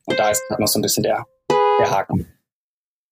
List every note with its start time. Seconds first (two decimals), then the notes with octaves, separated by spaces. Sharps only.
0.10 C5
1.50 G#4 B4